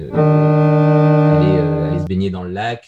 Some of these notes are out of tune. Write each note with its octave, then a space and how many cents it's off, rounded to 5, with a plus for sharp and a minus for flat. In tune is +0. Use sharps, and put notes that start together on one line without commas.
D#3 -25 D4 +0